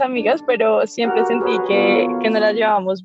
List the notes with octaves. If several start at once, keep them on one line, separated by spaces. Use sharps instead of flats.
D4
F#4 G4 A#4 F#5
F#4 G#4 B4 C#5
B3 F4 F#4 A4 A#4 C#5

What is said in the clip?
amigas, pero siempre sentí que, que nos las llevábamos